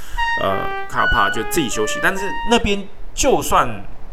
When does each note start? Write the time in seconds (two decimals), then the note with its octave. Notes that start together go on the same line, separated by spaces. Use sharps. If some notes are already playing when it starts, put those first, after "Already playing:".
0.18 A#5
0.49 G4
0.98 F#6
1.34 G#4
1.73 D5
2.17 A#5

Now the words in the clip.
呃卡帕，就自己休息。但是那边就算